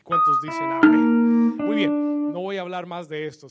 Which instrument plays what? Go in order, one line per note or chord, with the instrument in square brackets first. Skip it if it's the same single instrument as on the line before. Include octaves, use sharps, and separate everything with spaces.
[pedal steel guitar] D#6
E4
[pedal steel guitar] A#3 A#5 F6 [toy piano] D#4
[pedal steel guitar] D4